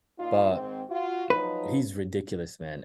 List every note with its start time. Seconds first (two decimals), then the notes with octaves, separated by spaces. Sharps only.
0.19 A#2 D#4 F4
0.51 G#2 D#3 C4
0.89 F4 F#4
1.30 F3 F#3 D#4 B4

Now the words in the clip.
but he's ridiculous, man.